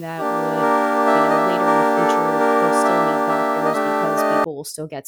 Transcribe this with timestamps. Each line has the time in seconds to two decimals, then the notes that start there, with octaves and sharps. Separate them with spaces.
0.18 A#3 D4 G4
0.62 A#4
1.07 E5
1.30 D#5
1.37 E5
1.66 A#4
1.96 A4
2.40 A#4
2.84 E5
3.29 E5
3.65 D#5
3.73 A3 D4 G4 E5
4.17 D#5